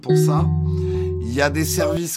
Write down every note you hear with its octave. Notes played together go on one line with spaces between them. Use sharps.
D#3 F#4
F2
F2
F2
F2
F2
D5